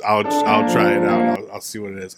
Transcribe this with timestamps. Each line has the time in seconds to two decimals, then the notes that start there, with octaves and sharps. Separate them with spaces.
0.24 D4 A4
0.46 A#3
0.66 F3
0.87 F3
1.08 A#3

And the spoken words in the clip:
I'll. I'll try it out. I'll, I'll see what it is.